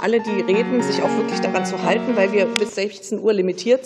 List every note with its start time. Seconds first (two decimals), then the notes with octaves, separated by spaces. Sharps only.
0.19 A5
0.27 A#3 A#5
0.53 F#3 A5
0.79 C#3 A#5
0.95 A5
1.05 A#3 G#5
1.32 F#3 G5
1.57 F#3 F#5
1.82 A#3 E5
2.09 A#3
2.35 A#3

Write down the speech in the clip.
alle, die reden, sich auch wirklich daran zu halten, weil wir bis 16 Uhr limitiert